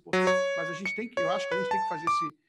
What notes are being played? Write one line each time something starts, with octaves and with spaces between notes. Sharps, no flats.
F#3
C#5
C#7
C#5
B4
A5
D6